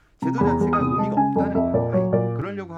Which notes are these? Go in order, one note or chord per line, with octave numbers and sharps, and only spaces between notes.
C3 A#5
E2 B5
A#5
E2
D#6
C3
G#3 A5
C#3 G#5
F2 G#5
F2 E5
A#2 D5
F#3 C#5
A#2 D5